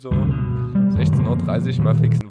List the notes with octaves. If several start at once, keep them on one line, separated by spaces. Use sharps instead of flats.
C#2 G2 C3 D#3
B2
G3
F#2 D#3
B2 D3 F3 A#3
A#2 D#3 E3